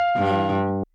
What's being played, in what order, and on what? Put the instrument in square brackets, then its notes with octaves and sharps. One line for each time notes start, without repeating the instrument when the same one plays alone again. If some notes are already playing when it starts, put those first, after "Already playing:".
Already playing: [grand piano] F5
[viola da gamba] G2